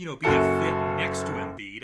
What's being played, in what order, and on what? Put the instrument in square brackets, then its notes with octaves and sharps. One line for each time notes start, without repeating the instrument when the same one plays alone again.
[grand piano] F#1 F#2 F#4 A4 C#7